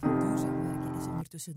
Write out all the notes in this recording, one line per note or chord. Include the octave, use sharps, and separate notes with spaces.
F1 F2 C3 D#3 D#6